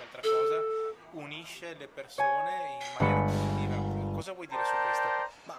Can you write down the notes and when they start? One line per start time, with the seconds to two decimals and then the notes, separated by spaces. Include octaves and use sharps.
0.24 A4
2.18 C#5 G#5
3.00 G1 G3 G#3 B5 C#7
4.51 A#4 C5 D5 G5 A5 A#5